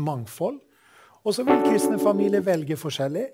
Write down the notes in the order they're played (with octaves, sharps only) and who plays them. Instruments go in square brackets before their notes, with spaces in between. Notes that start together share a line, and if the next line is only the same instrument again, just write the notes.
[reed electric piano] C#4 D4 F#4 A4